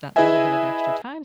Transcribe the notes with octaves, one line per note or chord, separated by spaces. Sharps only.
E4 G#4 B4 D#5 E5 G#5